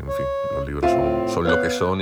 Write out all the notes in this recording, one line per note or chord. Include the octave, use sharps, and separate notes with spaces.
C#5
A2 C4 F4 E5 F5
B3 C#5 F5 F#6